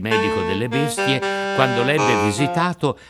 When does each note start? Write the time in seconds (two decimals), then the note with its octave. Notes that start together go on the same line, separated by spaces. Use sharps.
0.11 A3
0.72 A#3
0.98 G3
1.22 G3
1.98 G#2
2.38 F3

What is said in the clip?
medico delle bestie, quando l'ebbe visitato,